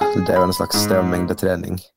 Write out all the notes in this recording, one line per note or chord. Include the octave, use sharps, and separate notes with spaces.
G#4
B5
G#2